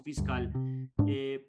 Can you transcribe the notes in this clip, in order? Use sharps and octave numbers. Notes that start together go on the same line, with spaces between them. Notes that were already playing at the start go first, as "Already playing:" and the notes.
D2 G2
C3
G#2 D4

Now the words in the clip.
fiscal eh,